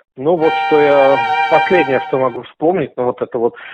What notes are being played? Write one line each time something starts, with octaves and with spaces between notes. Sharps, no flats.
A#4 G5